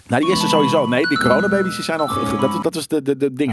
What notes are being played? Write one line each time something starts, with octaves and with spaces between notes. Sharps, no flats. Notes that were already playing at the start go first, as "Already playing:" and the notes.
C#3 E3 G#3 B3 E4 C#6
B5
A5
B5
F#6
E2 B2 G#3 E6
E6
G#2 G#3 C#4 D6
B5